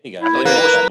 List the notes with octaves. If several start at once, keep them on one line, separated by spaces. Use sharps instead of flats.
E4
A#3 B4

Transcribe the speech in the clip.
Igen, Hát, hogy most- értem.